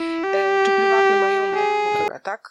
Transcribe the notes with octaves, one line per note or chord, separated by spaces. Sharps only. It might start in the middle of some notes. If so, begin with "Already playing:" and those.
Already playing: E4
G4
G#4